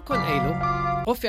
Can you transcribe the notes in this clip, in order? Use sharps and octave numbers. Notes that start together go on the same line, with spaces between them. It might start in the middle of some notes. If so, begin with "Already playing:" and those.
F#1 F5 D6 B6
F4 F5 D6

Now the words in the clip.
כל אלו, אופי